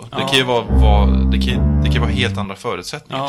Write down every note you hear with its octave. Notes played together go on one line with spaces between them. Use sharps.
F#3
C2
D2
G2